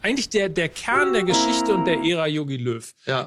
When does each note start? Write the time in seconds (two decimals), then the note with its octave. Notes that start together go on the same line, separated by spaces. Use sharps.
0.92 F#4 G4 E6
1.30 A#3 C4 E4 A#5